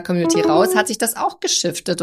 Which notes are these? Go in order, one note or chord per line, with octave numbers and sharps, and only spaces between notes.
E4
G#4
E4
F#4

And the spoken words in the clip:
Community raus, hat sich das auch geschiftet.